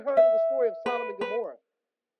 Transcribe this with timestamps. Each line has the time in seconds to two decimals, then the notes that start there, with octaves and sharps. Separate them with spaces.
0.17 E5
0.86 B4
1.21 B4